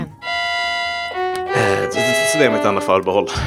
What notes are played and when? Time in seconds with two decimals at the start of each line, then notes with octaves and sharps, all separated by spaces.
0.24 F5 B5
1.13 F#4
1.48 G4 B4
1.94 G#4 E5
2.48 D4